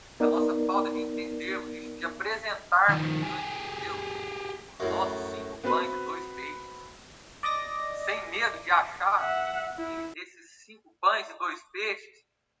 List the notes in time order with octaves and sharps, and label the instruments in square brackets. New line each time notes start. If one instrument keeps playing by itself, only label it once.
[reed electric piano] B3 D#4 A#4 D5
[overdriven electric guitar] D#3 F3
G4 G#4
[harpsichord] F#2 A2
[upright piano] B3 C4 F#4 B4
[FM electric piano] D5 D#5 D6 A#6
[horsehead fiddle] E5 F#5
E4